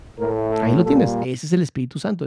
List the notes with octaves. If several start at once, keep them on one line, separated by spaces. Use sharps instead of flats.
A2 A3 A#4
A4
A#2 G3 A#3 A4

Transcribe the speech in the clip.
Ahí lo tienes. Ese es el Espíritu Santo.